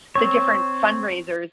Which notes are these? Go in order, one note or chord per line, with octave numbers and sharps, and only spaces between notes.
C4 C#5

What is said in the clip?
the different fundraisers